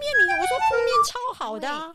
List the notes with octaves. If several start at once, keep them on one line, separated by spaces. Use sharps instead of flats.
G#6
G5
F#5
A5
A#4
D6